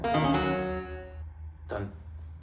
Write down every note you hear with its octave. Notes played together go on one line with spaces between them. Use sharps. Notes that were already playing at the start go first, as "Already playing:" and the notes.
A#3
D#3
C#4
F#3